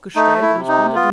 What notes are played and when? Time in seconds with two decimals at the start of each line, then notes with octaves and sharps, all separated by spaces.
0.15 A3 D#4
0.42 E4
0.55 C3
0.68 D#4
0.95 B3 F4